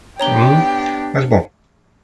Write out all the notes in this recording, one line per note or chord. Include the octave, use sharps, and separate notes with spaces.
B3 D4 G4 C#5 G5 A#5 G7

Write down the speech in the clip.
Hum? Mas, bom,